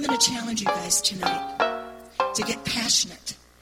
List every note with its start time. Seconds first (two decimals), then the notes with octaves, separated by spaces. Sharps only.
0.09 A#4
0.66 G#4 D5
1.23 C#3 G4
1.60 A#3 F#4 E5
2.20 G3 C5
2.42 C#3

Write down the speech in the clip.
going to challenge you guys tonight to get passionate